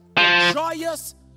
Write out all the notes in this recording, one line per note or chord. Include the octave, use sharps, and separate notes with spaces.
F3